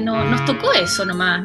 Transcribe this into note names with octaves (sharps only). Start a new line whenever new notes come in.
C#3
F6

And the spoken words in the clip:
no, nos tocó eso nomás,